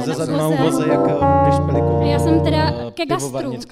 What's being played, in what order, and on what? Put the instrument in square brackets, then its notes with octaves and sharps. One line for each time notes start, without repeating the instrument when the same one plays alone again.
[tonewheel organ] C#3 C4 E4
[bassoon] G2
[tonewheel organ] F2 D3 [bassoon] C#4
[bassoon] A#2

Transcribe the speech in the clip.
Ze na zadu na úvoze. uvoze, jak eh, když Pelikový A já jsem teda eh, ke gastru.